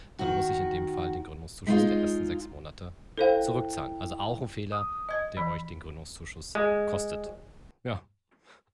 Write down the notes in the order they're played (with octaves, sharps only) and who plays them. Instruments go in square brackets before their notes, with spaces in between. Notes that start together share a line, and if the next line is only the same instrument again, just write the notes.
[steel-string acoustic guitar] D#3 F#4
G#3 D#4 F4
[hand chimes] E4 G5 [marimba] A4 C5 F5
[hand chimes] D#6
[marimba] D#5 G#6
[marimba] E3 [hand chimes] B5 B6
[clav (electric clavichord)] G#3